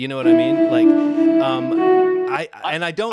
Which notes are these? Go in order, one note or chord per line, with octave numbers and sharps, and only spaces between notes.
E4
E4
D4
E4
F#4